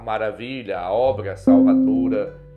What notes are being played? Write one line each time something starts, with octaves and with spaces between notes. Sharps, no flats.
C4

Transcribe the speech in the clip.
maravilha, a obra salvadora